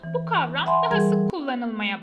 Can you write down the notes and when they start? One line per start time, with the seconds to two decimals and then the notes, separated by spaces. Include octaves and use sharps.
0.04 E3
0.66 E5 F#5 G#5 B5 C6
0.91 E3 G3 G#4 A#4 G#6